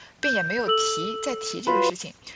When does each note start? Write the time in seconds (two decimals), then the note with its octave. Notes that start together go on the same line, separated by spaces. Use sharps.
0.23 G6
0.67 A4 E6 F#7
1.67 F#3 F4 B4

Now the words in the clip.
便也没有提再提这个事情，